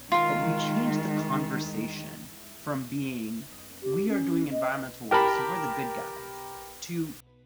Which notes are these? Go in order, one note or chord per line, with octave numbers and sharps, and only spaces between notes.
D#3 G#3 F4 A#4
G4
C#4
D#5
G4 A#4 A5 B5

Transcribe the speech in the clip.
that we change the conversation from being we are doing environmental work, so we're the good guys, to